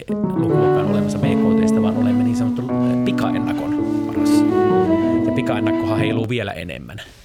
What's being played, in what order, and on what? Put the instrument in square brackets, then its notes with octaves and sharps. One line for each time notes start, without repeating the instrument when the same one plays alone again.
[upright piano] G#3
F#3
E3
[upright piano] D3 [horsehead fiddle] F#4
[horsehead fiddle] G#3
[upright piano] C#3 [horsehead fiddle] A3
[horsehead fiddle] B3
[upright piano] B2
[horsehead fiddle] D4
[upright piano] A2
[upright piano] A2 [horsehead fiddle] D4
[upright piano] A2
[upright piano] G#2 [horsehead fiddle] F#4
[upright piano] F#2
[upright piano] G#2 [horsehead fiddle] E4
[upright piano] B2
A2
[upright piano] B2 [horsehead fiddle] E4
[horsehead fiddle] E4
[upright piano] C#3
B2